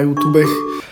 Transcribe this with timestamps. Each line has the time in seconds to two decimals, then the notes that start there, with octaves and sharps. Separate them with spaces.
0.17 D4 C#6
0.44 F#4 A4 D6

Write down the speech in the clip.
YouTubech,